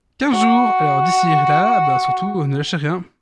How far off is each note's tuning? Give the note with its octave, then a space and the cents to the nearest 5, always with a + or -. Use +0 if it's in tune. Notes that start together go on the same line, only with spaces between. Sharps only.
F#4 +5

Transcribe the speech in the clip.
15 jours. Alors, d'ici là, bah, surtout, ne lâchez rien.